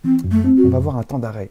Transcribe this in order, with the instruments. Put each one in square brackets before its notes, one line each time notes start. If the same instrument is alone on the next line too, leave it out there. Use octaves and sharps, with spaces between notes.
[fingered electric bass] E3 [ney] C4
[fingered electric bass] F#2
[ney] A3
[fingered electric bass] C4
[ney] F#4
[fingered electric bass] F#2